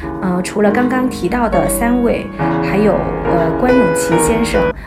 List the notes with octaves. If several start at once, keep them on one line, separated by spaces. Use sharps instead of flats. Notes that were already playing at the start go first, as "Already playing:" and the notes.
Already playing: D#2 C#3 E3
G#2 D#3
G2 E3 C#5
E2 C#3 E3
D#2 C#3 E3 A#4
B4
E2 D#3 A#4
B4